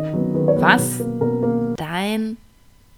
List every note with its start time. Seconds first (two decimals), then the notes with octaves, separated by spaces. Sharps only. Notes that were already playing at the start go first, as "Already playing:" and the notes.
Already playing: D#3 D#5
0.13 F#3 B3
0.35 D#3 B4
0.48 C#5
0.56 F#3 B3 B4
0.78 B2
1.00 A#3
1.21 B2 A#4
1.43 A#3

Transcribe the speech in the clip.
was dein